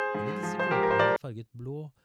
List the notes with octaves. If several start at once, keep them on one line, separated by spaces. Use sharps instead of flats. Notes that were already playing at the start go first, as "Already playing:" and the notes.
Already playing: G#4 C5
G#2
F3
C5
G#2 G4 A#4
A#4
C5
F3 A#4 D5